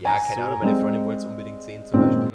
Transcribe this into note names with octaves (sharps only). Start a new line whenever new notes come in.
G#5 A#5
G3 G#3 C4
A#2 D#3 G#3 C4 C#4